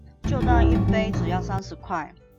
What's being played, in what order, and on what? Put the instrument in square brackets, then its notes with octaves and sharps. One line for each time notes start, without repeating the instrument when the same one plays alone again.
[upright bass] A1 D2
C2 G2
G#1 F#3
G3
A#1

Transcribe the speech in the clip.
就当一杯只要三十块，